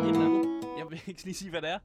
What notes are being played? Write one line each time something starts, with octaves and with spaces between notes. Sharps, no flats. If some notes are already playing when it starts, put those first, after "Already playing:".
Already playing: G#2 E3 A#3
B3
C#4
B3